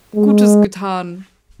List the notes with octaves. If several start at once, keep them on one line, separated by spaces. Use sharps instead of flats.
G#3